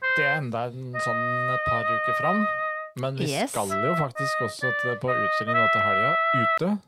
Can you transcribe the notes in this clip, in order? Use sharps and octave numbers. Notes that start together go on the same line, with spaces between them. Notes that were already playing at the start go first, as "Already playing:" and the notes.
C5
D#5
E5
D#5
D5
D#5
D#5
E5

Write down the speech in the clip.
det er enda en sånn et par uker fram. Men vi Yes. skal jo faktisk også til, på utstilling nå til helga, ute.